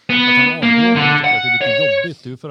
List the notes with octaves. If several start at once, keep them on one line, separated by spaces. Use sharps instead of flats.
B3
A#3
D3
F#5
C#5